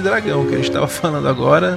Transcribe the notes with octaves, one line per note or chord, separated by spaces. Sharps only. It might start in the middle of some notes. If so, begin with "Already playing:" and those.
G#4
F4
C#4
C5
D5